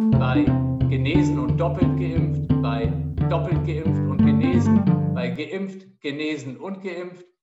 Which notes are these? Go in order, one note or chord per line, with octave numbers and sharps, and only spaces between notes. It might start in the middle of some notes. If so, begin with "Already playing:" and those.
Already playing: A3
E2 C3
D4
E2 C3 C4
E2 C3
E2 D3 D4
E2 D3
E2 D3 C4
E2 D3
E2 D3 C4
E2 D3
E2 D3
E2 D3
G2 D3
G2 D3 A3
C4
G2 D3 A#3
A3
G3
G2 D3 F3